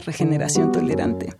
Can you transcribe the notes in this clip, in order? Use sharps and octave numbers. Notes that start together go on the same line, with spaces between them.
D3
G3 B3 F#4
F#2